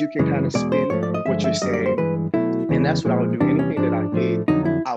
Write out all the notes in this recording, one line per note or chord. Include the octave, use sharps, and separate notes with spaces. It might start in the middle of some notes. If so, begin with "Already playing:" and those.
Already playing: E5
F#2 C#3 E3 G#3
E2 B2 G#3 D5
C5
G#2 F3 A3 C#5
D5
D#5
G2 D3 F3 G#3 E5
E5
F#2 D3 G3 D#5
D5
C5
G2 E3 G#3 B4
B2 F#3 A3 E4
E2 C#3 E3 G#3
A#2 F3 G#3
E2 C3 E3 G3 D4
C#4
G#2 F3 G#3 D4
A2 F3 A3
F2 D3 F#3 D#4
E4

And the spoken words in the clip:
you can kind of spin what you're saying. And that's what I would do. Anything that I did, I